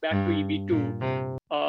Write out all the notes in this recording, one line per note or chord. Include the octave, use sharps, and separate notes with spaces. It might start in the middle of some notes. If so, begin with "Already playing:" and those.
G2
A#2
C3